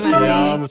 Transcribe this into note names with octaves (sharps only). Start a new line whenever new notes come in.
D#4
E5
C5
D4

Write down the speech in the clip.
maar Ja, je moet